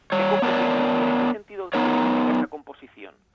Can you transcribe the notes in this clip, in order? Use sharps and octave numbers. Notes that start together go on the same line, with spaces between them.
G3 C#5
B3 D4 A#4 C#5 D5
B3 D#4 A#4 C#5